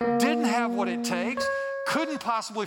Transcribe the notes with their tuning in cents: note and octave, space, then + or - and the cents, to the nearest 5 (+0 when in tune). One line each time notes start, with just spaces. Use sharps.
A#3 +25
C#5 -20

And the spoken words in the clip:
didn't have what it takes, couldn't possibly